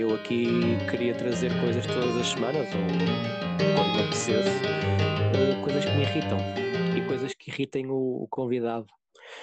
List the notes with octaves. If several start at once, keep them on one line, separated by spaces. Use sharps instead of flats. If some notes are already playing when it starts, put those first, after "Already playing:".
Already playing: D#4
G#3
G#2
F3 G#3
G2 C#4
G3
A#2
G3
F2 D#4
C3 F3 G#3
G#2
D#3 G#3
F2 F4
C#3 G#3
C3 G4
G3
F2
C#3 F3
A#4
A#2 G#4
G3
F2
D#3 G3
F2 G#4
D#3 G#3
A#2
G3
C3 G4
D#3 G#3
G2
D#3 G#3
G#2
G3
G2
D#3 G3
G#2 F4
G3
G2
G3
A#2 G4
F3 G#3
A#2
G#3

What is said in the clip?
Eu aqui queria trazer coisas todas as semanas, ou quando me apetecesse, eh, coisas que me irritam e coisas que irritem o, o convidado.